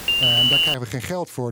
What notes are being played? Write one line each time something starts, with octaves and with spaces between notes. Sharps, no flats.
F7
F#7
F#7
F7